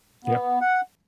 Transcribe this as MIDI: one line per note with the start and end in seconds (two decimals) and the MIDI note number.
0.25 0.59 59
0.61 0.81 78